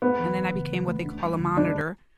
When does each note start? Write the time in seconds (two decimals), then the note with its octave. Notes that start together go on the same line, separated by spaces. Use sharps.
0.02 A3 B3
0.19 E3
0.37 E3
0.54 C#3
0.72 E3
0.88 A3
1.05 D4
1.24 G3
1.40 D3
1.57 D3 D4